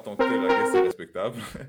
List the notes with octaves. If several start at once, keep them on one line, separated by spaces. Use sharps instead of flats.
C4 A#4
C4 A#4
F#4